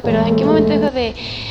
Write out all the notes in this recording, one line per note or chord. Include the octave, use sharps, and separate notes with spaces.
A2 E3 G#3 A#3
A3
A3
G#3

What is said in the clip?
Pero ¿en qué momento dejo de,